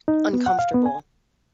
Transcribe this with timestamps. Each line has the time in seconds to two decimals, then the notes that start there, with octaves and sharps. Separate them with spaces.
0.08 D#4
0.33 B3
0.46 F#5
0.59 F5
0.74 B3
0.86 G#5